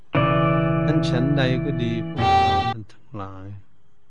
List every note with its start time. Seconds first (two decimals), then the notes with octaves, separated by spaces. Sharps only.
0.15 B1 A#2 C#3 E3 D5
2.18 E1 F2 A#2 G4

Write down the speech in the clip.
นั้นฉันใดก็ดีพวกเราท่านทั้งหลาย